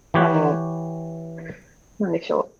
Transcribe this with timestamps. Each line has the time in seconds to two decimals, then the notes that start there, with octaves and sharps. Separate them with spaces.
0.14 E3 G4 C#5 F#5